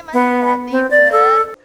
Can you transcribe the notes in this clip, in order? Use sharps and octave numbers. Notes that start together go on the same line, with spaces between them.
B3
C4
D5
A4